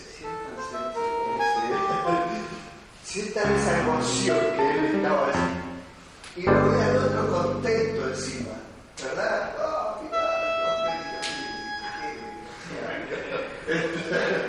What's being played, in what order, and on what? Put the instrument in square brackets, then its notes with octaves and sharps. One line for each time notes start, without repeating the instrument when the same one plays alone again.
[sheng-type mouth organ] A4
C5
E5
A#4
G#5
D#6
G4
F4
[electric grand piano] C#2
B2
C4
E5
A5
D#4
G3
C#5
F2
[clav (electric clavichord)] G1 G3 G#3 C5 D5 A5
[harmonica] E5
G#5